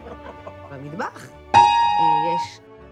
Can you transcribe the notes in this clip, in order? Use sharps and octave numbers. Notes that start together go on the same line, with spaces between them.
G#5 A#5